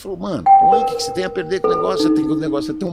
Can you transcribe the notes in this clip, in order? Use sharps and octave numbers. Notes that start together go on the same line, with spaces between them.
G5
A#4
A4
D#4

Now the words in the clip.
falou, mano, põe, o que, que você tem a perder com o negócio? Você tem com o negócio, você tem um